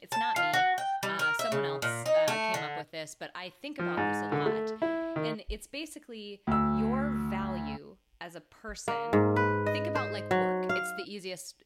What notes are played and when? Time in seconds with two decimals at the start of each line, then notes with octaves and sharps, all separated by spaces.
0.12 A5
0.36 F4
0.53 F#4
0.78 G5
1.03 G3
1.19 A#4
1.39 E5
1.52 C#3
1.82 A#2
2.06 D#4
2.28 A3
2.54 D3
3.79 F3
3.97 G#2
4.32 D3
4.46 A3
4.82 E4
5.16 D#3
6.47 D2 E6
8.88 A#3
9.13 G#2
9.36 B4
9.66 D#5
9.95 C5
10.31 F#3
10.69 F5